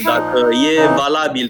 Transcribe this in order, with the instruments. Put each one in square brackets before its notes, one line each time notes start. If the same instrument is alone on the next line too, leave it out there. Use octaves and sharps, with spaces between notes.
[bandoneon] E4
A#2 F3 D#4
C#3 E3 D#4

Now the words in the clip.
dacă e valabil